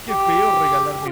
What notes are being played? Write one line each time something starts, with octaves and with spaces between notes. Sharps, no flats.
G4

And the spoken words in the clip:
qué feo regalar Uy.